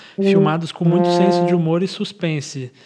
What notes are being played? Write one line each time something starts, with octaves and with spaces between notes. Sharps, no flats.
G3
F3